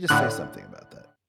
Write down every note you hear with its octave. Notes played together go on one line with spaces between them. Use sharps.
A2 D3 F#6